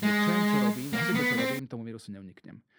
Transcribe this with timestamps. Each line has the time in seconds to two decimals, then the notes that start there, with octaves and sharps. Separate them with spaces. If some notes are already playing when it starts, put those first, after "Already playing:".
0.03 G#3
0.93 A#3
1.15 B3
1.38 C4